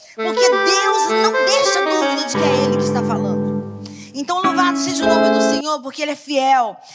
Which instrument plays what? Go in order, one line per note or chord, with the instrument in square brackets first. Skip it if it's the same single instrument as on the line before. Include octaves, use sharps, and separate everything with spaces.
[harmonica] A3
B4
G4
G4
A5
A3
C5
C#5
G4
D#4
C#4
[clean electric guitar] G#2 D3 G3 G4 B4 B5
[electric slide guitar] C#4 E4
[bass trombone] A3 [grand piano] G#4 E5 [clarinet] C5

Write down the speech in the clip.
Porque Deus não deixa dúvida de que é Ele que está falando. Então, louvado seja o nome do Senhor, porque Ele é fiel.